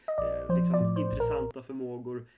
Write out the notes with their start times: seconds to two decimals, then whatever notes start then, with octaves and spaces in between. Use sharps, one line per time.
0.08 D#5
0.18 A#1 D5
0.49 F3 C5
0.74 D5
0.81 A2
0.96 C5
1.12 A#1
1.20 A#4